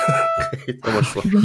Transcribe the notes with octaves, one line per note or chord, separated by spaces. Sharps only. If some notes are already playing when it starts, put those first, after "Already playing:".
Already playing: E5